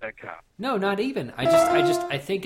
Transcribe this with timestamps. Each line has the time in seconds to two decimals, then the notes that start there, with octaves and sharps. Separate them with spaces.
1.45 E4
1.53 E5
1.62 F5
1.70 F4